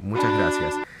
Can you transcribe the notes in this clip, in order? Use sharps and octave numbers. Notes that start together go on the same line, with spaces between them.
D4 F#4 B5